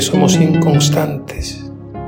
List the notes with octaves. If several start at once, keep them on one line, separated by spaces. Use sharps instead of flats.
F#3
E3
E3
D3